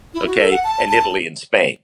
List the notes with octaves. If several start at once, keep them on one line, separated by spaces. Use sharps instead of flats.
E4
F#4
A4
F#5
A5
A5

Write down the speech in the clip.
okay, and Italy and Spain.